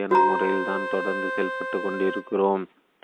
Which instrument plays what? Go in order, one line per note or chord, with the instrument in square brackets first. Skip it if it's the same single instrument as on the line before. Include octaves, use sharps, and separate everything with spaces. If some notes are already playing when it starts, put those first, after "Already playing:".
[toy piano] F#4 A#5 [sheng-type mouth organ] C5